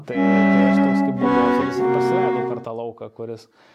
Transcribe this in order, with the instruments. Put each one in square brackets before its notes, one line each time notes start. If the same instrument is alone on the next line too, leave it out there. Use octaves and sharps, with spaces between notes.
[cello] G3 E5 [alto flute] C#4
[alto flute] B3 [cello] C#4 F#4
[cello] C3 A#3 [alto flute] F#4